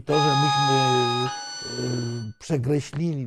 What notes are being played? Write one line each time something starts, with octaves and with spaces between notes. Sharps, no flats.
G#5 D#6
F#6